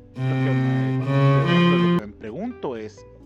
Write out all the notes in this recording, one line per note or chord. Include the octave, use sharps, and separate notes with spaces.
C3
C#3
F3